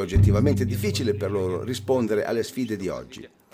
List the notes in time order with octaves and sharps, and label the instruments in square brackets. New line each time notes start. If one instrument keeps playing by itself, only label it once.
[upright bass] G2 B2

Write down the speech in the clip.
oggettivamente difficile per loro rispondere alle sfide di oggi.